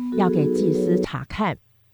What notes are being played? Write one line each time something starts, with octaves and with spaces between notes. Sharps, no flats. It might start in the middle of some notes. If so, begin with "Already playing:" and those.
Already playing: B3
F#3 F#4 A4
G#4
D#4 F#4 A4
D#4 G#4 B4
F#3 A4 C#5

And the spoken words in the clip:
要给祭司查看。